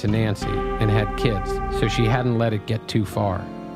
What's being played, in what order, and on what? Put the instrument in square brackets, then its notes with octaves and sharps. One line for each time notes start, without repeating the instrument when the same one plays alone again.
[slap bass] D#1 C2
[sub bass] E1 [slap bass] B1 G2 [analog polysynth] G4